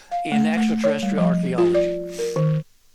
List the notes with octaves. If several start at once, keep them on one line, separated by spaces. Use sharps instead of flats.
F5
A3
A3
C#5
G3
F3
G#4
F4
D5
A#4
D#3